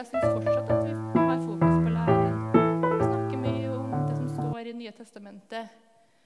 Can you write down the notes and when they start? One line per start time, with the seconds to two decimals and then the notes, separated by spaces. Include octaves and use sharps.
0.14 E5
0.23 A2 D5
0.46 D5
0.69 A2 D5
1.15 E3 E4
1.62 E2 E4
2.07 A2 G4
2.54 E3 A4
2.83 B4
2.91 A4
3.00 A2 G4
3.45 A2
3.92 D3
4.38 D3